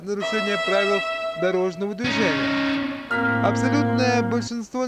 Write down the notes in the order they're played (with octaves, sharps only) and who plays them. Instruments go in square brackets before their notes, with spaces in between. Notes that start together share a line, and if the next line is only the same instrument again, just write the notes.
[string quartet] E5 E6
[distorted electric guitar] C#4 D#4
[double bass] A2 [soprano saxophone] A#3 [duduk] C4 [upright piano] F6 B6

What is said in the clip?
нарушение правил дорожного движения. Абсолютное большинство